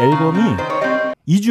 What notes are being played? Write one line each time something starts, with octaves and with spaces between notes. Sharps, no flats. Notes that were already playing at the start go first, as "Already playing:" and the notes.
Already playing: A#4
C#3
F3 C4
D#3 C5
C#5
G3 C4 D#5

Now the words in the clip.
앨범이 2주